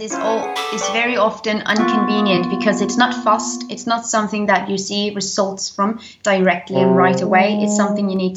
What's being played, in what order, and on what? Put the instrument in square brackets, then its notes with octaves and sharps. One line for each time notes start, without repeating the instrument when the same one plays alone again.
[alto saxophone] C#4 [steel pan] E4 F4 C5
[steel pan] B4 C#5
[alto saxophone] G#4 [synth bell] F#5
[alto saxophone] A4 [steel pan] B5 E6 [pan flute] D6
[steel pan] B4 C#6 [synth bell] D5 G5 G7
[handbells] A#3 B3 F4 C#6 A6
[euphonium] C3
G#3